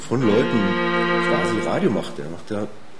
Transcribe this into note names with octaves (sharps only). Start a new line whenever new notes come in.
F3 A#3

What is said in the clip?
von Leuten quasi Radio macht, der macht ja